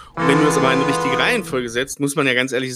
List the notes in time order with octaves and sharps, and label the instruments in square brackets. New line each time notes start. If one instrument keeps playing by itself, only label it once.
[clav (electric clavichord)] E3 A#3 A4 [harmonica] G#3 B3 F4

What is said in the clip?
Und wenn du das aber in die richtige Reihenfolge setzt, muss man ja ganz ehrlich